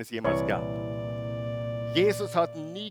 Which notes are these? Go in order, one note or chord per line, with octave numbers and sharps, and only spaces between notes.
C2 A#2 E3 C#5 D5 C#6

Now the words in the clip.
es jemals gab. Jesus hat nie